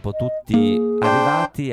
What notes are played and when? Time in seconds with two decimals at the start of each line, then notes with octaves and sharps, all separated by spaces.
0.13 D#5
0.54 A#3 G#4
1.03 D4 C5 G5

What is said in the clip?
po' tutti arrivati